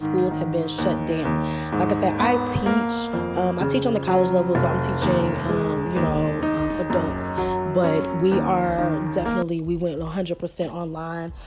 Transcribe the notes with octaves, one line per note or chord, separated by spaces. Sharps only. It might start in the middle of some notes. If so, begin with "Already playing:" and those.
Already playing: G#2 D#3
D#3
D#2
D#2
G#2
B3
A#3
F2
C#3
F#3
F1
D#2
G#3
D#2
D#4
F#2
F#3
C#4
D#2
D#3
A#3